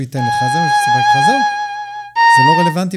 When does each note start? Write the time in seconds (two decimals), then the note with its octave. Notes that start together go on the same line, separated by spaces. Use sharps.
0.19 G#5
2.17 A#5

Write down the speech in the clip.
ייתן לך, זה מה שהוא יספק לך, זהו. זה לא רלוונטי